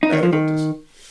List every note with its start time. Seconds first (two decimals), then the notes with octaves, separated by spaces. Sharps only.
0.03 D#4
0.13 D#3
0.23 F3
0.33 D#3